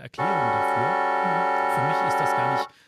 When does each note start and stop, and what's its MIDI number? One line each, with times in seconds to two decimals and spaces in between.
0.18 2.61 55
0.18 2.61 61
0.18 2.61 66
0.18 2.61 69